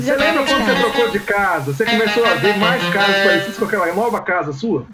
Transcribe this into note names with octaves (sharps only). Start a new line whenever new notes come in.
G#3
D#4
C4
C#4
C#4
A#3
G#3
A#3
G#3
F3
F3
G3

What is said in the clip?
você lembra quando você trocou de casa? Você começou a ver mais casas parecidas com aquela nova casa sua?